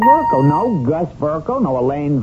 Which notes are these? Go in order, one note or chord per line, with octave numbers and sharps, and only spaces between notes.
A#5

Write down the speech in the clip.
Virko, no Gus Virko, no Elaine